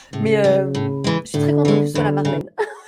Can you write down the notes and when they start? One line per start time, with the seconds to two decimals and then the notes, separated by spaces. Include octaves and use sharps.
0.13 A2 C#3
0.44 E3 G#3
0.75 A2
1.04 E3 G#3
1.34 A2 D3
1.65 E3 G#3
1.95 E2 D3
2.25 C#3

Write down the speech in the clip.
mais euh, je suis très contente que ce soit la Marlène.